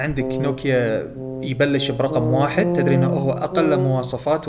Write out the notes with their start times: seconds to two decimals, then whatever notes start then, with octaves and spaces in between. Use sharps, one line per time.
0.19 C3
0.67 C#3
1.14 C3
1.62 C#3
2.09 D#3
2.56 F3
3.52 F#3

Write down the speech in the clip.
عندك نوكيا يبلش برقم واحد تدري إنه هو أقل مواصفات